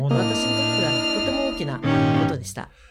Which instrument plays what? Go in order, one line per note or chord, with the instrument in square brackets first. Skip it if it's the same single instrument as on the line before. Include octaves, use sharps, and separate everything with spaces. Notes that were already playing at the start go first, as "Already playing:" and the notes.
[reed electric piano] A#3 [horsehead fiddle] D4 E4 [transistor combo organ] D#5 [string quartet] F6
[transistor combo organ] A#2 D#3 [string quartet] C#4 D#4 G4